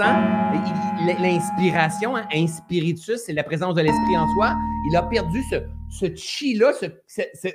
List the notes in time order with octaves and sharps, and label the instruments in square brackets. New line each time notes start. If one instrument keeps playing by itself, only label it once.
[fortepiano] F#2 A2 [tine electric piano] G3 [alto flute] G#5
[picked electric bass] D#1 A3 D4 [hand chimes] A#5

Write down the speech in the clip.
Hein? l'inspiration, hein, inspiritus, c'est la présence de l'esprit en soi. Il a perdu ce, ce chi-là,